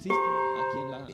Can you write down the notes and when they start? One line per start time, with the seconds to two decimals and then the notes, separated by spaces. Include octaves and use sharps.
0.10 G4 C5 A#5